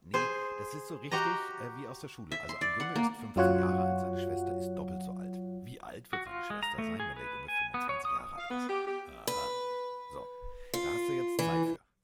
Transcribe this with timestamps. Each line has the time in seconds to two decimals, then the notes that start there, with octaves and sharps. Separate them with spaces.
0.14 G#4 C5
1.12 F#4 G4 D#5 A#5
2.32 E5
2.49 C6
2.61 D5
2.80 F#5
2.96 A#3
3.36 F#2 F#3 F4 C#5 F#5
6.13 F#4
6.27 F4
6.50 G#3
6.63 A#5
6.78 A3
7.00 G#4
7.17 B4
7.48 G#5
7.74 B3
7.89 C#5
8.05 D#6
8.38 F5
8.51 B3
8.69 G4
8.87 G4
9.27 B4
10.74 F4
11.39 E3